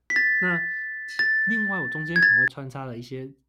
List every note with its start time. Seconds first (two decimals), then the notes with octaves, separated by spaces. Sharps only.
0.10 B6
0.16 A6
1.19 A6
2.16 G#6
2.23 A6